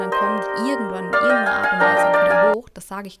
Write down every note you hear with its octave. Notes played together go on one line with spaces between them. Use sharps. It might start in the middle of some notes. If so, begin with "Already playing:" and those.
Already playing: A#3 D4 G4 A#4
C5 D#5
D5 F5
D#5 G5
F5 G#5
F5 G#5
F3 A#3 D4 G5 A#5
D#5 G5
D5 F5
F5 G#5